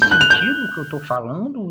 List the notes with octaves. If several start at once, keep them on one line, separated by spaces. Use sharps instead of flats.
G6
F#6
F7
G6